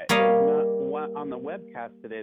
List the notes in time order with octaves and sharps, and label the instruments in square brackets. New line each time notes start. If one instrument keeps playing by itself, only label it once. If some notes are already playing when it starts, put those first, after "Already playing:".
[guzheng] G3 A#3 C#5 D#5 F5